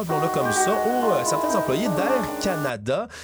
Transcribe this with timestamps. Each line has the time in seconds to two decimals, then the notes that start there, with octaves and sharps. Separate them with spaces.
0.09 D#3 F#4
0.41 G#3 G4
0.56 F#4
0.71 G#3
1.02 D#3 F4
1.26 E4
1.34 D#3
1.49 D#4
1.65 G#3
1.73 D#4
1.85 D4
1.96 G#3 C#4
2.09 D4
2.27 D#3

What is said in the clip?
appelons-le comme ça, aux euh, certains employés d'Air Canada